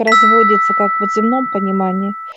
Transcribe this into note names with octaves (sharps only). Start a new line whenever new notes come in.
E6 B6